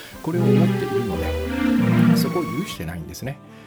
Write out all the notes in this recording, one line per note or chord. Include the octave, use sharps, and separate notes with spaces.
B2 G3 G#4
G4
D#2 B4
A#3 C4 D4
A#2 E3 F3 G3 A#3
C#6